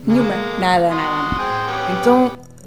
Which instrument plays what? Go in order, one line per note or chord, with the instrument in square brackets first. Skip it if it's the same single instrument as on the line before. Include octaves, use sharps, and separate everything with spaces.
[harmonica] G#3 A#3
F#4 C6 D#6
G#4 C5 G5
B3 C#4 G4